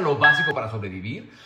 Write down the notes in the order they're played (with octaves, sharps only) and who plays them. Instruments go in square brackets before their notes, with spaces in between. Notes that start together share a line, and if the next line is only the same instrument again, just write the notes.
[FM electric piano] G#6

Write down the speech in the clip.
lo básico para sobrevivir.